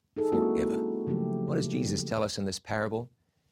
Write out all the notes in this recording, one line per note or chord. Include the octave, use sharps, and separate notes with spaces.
D#4 G#4 A4
G#3 A#3 C4 C#4 E4 F#4
C#3 F3 F#3 A3 G4
C#3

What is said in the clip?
forever. What does Jesus tell us in this parable?